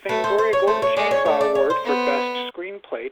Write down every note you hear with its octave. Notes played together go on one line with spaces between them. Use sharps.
A3 B4
C5
C5
C#5
A3 C5
C#5
G#3 D5
C#5
A3 C#5
D5
C#5
C5
B3